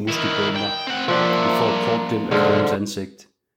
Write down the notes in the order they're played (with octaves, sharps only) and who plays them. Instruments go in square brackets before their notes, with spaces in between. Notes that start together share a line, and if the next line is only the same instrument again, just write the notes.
[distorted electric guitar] D#3 E4
G5
C4 F#5
[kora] F3 D4 [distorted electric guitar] A#3 E5
[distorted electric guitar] B1 [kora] G#2 D3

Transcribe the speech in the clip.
muskelbunder. Han får et kort glimt af Karims ansigt.